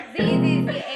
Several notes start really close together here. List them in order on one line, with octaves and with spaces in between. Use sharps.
G#3 F3 A#3 C4 C3